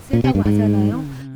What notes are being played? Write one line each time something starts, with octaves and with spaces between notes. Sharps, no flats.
A#2
C3
G2
G#2